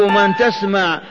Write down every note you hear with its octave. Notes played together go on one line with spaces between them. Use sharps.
A5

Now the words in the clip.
من تسمع